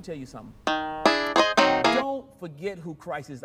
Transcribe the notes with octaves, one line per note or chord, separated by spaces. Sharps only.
D#3
D4 E4 G#4
G#4 C5 C#5 D#5
D#3 F#3 C4 D#4
E3 A#3 G#4